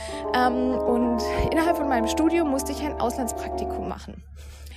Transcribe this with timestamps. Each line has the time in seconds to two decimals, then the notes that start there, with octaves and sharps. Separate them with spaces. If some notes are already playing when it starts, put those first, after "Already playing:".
Already playing: A3
0.08 D4 G4
0.24 G#3
0.40 C4 D#4
0.55 G#3
0.71 C4 D#4
0.86 G#3
1.02 C4 F4 A#4
1.18 G#3
1.34 C4 F4 A#4
1.48 B3
1.64 E4 A4 C5
1.80 B3
1.96 E4 A4 C5
2.11 B3
2.26 D4 G4
2.42 B3
2.57 D4 G4
2.73 A#3
2.88 D4 G4 A#4
3.04 A#3
3.19 D4 G4 A#4
3.35 F#3
3.51 A#3 C#4 F#4
3.67 F#3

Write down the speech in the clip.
Ähm, und innerhalb von meinem Studium musste ich ein Auslandspraktikum machen.